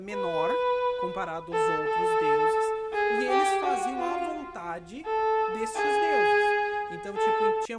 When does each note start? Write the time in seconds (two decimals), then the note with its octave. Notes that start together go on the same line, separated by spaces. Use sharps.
0.12 B4
1.53 A4
1.87 A4
2.93 G#4
3.29 G4
3.64 F#4
3.99 F4
5.05 A4
5.75 G#4
7.16 A4